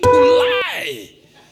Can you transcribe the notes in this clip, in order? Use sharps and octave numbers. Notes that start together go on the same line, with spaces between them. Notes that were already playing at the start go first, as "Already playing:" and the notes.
B4